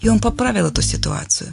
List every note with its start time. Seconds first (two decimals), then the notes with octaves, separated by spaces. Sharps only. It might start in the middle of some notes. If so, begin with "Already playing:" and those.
0.03 G#1
0.27 D4
0.47 A#3
0.75 G#1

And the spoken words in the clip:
И Он поправил эту ситуацию.